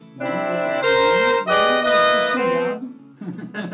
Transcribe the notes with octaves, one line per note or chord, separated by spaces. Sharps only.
C3 C4 D4 E4
A#4 C5
G4 G#4 B4 D5 D#5
A#3 E4 B4 D#5
B3 C4